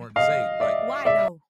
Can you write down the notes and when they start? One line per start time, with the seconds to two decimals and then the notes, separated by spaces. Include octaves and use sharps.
0.16 D#5 F5
0.60 D5 E5
1.05 D5 E5